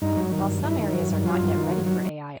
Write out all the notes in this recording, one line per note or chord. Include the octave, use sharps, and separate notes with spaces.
G2 D#4
F#3
D#3
G2
G2 E4
D#3
F#3
G2
F#3 F4
G2
D#3
F#3
F#3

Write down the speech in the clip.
While some areas are not yet ready for AI,